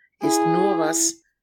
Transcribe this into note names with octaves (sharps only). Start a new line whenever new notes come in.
E4 G#4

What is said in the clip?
ist nur was